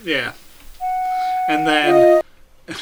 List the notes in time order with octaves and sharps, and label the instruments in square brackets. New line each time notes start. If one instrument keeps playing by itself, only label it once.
[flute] F#5
[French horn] F4 [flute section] D#5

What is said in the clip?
Yeah, and then